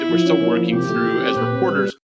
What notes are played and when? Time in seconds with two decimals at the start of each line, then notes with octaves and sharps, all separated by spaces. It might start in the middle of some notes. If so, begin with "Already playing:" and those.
Already playing: E4
0.09 F3
0.26 C#4
0.42 A#3
0.56 F3
0.72 C3 G4
0.89 A3
1.05 E3
1.20 C4
1.36 A#2 B4
1.52 C4
1.69 G3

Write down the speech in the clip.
that we're still working through as reporters,